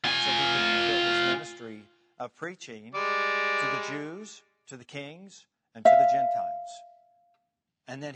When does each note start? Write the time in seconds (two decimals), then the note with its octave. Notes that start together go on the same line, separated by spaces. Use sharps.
0.04 F4 G#5
2.95 G3 G#3 D5
5.85 E5 F5